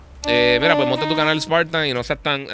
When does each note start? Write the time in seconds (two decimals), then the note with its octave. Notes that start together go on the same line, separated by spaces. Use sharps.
0.24 D4
0.61 D4
0.97 D#4